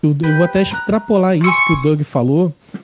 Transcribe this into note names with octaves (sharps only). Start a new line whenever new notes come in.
G4 B4 G5
A#5 F#6
G#5 C6 C#6 E6 C#7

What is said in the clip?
Eu, eu vou até extrapolar isso que o Doug falou.